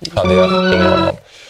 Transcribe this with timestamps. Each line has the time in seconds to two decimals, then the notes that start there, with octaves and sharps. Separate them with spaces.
0.24 F#3 D6
0.43 E6
0.50 F#3
0.63 F#6
0.74 E4
0.81 E6